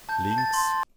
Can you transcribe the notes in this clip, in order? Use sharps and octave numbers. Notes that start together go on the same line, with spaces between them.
A5 G6
A5
A6
C6